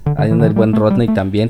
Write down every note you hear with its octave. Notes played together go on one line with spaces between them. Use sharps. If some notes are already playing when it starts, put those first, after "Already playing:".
D3
D3
E3
D3
E3
G3
A3
G3
A3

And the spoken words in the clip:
Hay un el buen Rodney también,